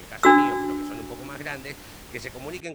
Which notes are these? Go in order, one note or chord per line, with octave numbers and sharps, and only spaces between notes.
D4 F#4 E6